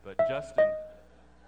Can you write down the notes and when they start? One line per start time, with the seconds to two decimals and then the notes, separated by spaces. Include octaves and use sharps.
0.19 E5
0.58 D#5